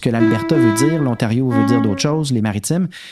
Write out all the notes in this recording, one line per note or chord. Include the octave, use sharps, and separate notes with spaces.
E4
E4
C#4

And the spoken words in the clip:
que l'Alberta veut dire, l'Ontario veut dire d'autres choses, les maritimes.